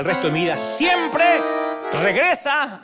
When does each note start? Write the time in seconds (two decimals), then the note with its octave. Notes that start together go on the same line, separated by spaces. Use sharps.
0.08 C4 C5 C#5 F#5 B5 F6
0.25 F4
0.52 A3 C#5
0.83 A#4 C5 G5 A5 A#5
1.16 D#4 E4 A#4 D#5 G5 D6
1.83 F#4 G#4 A#4 E5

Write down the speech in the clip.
el resto de mi vida. Siempre regresa